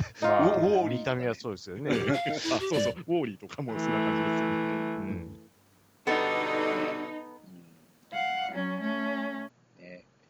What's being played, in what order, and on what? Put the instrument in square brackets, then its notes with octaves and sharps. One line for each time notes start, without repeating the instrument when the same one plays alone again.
[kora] D#4 F4
[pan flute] G4
F5
E4
G4
D5
[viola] E3 A3
[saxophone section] G2 B2 D3 [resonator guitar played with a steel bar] B3 A4 [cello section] D#4
[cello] F5 F#5
F#3 C#4
A3 C#4